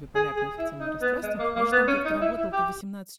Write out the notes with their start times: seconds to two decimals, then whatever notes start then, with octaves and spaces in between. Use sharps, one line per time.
0.15 G#4
0.37 G#4
0.58 E4
0.80 D#4
1.02 B3
1.23 G#3
1.39 A#3
1.56 A#3
1.72 B3
1.88 C#4
2.05 D#4
2.21 E4
2.38 E4
2.53 G4